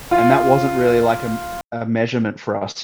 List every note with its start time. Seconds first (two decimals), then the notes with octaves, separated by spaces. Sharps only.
0.11 F4